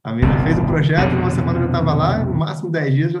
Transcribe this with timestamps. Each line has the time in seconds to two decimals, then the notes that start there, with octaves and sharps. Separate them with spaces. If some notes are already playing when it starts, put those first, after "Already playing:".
0.22 D1 G1 C2 B2
0.98 C2 F2 B2 D3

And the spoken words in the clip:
A menina fez o projeto, numa semana já estava lá, no máximo 10 dias já